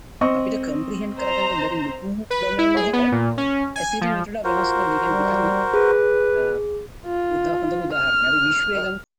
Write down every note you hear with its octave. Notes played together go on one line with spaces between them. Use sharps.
C4 D#5 C#6
C5 A#5
B4
E4
G#4
B3
A#2
C#4
G#5
F3
F4 F#4 A#4 C5
G3
G#4 B4
F4
F6